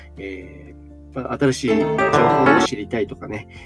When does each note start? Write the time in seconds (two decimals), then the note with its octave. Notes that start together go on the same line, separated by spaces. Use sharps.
1.68 A3 C#4 A4
1.80 D#3
1.98 D#4 G4 C#5 E5
2.13 D3 E3 F#3 C5
2.29 E4 G4
2.46 A#3 C#4 F#4 A4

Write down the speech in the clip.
えーまあ、新しい情報を知りたいとかね、